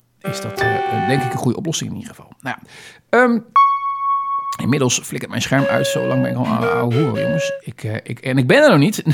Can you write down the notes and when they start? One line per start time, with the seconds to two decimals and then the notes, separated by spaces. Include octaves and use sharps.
0.25 G3
0.57 F#4 G4 G5 A6
3.56 C#6
5.59 C#5
6.45 A3
6.61 A#4
6.92 A4
7.15 C#5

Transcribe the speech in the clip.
is dat denk ik een goede oplossing in ieder geval. Nou um, Inmiddels flikkert mijn scherm uit. Zo lang ben ik al oude hoer, jongens. Ik, ik, en ik ben er nog niet.